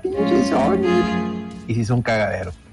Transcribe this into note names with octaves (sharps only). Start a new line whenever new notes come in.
A2 F3 G#3 C#4 F4
F#2 F3 A3
F#2 F3 A3 F4 G#4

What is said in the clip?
pinche Sony. Y se hizo un cagadero,